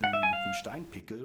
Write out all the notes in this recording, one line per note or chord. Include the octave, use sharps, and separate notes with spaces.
F#5
E5
G#5
F5